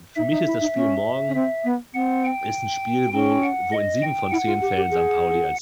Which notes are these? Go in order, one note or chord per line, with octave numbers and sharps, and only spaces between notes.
D#4 E5
D#4
E4
D#4
C#4
C#4
C4 E5
B3
C4 F#5
G5
C#4 G5
F#5
D#5
G5
E4 F#5
F4
G4
G4
G#4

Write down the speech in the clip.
für mich ist das Spiel morgen ist ein Spiel, wo, wo in sieben von zehn Fällen St. Pauli als